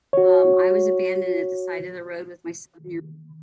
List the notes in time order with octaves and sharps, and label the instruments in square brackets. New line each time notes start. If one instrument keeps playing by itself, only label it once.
[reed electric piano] F#4 C#5